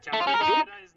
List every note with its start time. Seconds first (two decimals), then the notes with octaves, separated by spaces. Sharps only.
0.13 A3
0.20 F4
0.27 C#4
0.34 A#4
0.41 D#4